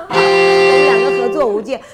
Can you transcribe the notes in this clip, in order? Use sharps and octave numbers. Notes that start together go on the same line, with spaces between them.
F3 G4